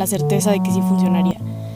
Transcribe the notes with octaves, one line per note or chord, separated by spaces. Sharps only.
D3
F#3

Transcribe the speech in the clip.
la certeza de que sí funcionaría.